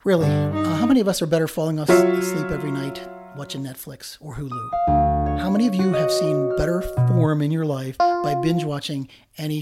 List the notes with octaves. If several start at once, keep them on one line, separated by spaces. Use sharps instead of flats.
G2 D3
D#4
F#3 F4 C#5 E5
D#6
F5
D2
C#5
F#4
D#5
F6
B2
F4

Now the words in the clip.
Really, uh, how many of us are better falling asleep every night watching Netflix or Hulu? How many of you have seen better form in your life by binge watching any